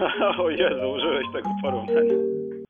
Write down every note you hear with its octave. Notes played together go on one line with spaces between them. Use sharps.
A#3 G#4
G2
G3 C5
G2 D#5
A#3 A#5
G2 C6
G3 G#5
G2 G5
A#3 A#4
C#4 G4
D#3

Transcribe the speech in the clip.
o Jezu, użyłeś tego porównania.